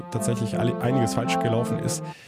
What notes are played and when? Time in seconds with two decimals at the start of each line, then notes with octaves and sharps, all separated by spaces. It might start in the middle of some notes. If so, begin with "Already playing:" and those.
Already playing: F3
0.16 G3 A3
0.52 F3 A3
0.88 G3 C4
1.24 F3 A3
1.60 D#3 F3
1.97 F3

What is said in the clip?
tatsächlich alle, einiges falsch gelaufen ist,